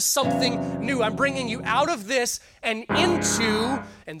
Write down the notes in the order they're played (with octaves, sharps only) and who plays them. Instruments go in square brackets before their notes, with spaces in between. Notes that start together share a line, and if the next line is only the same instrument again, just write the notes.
[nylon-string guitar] E2 C3 F#3 C#4 E5 F5
[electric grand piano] C2 G2 F3 G#3